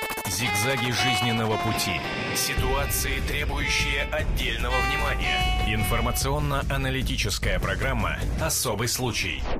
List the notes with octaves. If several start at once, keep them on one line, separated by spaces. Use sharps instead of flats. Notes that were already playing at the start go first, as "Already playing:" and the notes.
Already playing: A4
G#4
F#4
F4
G4
A4
G4
F#4
F#4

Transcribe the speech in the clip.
Зигзаги жизненного пути. Ситуации, требующие отдельного внимания. Информационно-аналитическая программа «Особый случай».